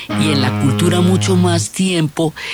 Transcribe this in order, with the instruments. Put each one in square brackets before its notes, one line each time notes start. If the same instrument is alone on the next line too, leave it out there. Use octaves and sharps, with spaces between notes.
[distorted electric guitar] G#2 D#4